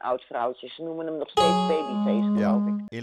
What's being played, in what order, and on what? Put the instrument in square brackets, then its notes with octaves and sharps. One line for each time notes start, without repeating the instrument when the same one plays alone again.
[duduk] F#3 [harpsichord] G#4 C#5
[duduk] G#3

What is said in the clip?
oud vrouwtje. Ze noemen hem nog steeds Babyface, geloof ja, ik. In